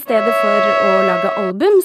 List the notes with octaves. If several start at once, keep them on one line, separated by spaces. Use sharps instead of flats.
C#5 E5